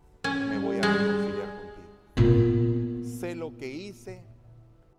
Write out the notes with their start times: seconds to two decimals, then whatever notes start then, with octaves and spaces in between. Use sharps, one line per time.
0.24 C#4
0.52 G3
0.83 G#3
2.17 A#2 B3